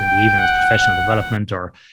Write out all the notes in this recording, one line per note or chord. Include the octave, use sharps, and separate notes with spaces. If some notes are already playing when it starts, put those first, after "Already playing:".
Already playing: G5
F#5
F#5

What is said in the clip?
in the evening as professional development or